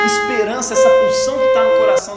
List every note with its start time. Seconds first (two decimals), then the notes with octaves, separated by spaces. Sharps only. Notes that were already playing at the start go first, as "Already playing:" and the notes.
Already playing: G#4
0.73 C5
1.37 C5